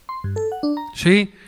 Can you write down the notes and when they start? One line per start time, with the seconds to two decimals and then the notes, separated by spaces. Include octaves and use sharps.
0.09 C6
0.24 G2
0.36 A4
0.52 F#5
0.63 D4
0.77 A#5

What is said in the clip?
¿Sí?